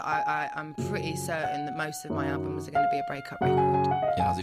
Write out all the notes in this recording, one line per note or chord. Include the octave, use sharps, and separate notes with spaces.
G#5
F#2 C#3 F3
F#5
F#2 D#3 F#3
F5
F#2 C#3 F#3 F#5
G#5
G#5
F#5
D#5
F5
G#5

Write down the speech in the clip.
I, I'm pretty certain that most of my albums are going to be a breakup record. Ja, sie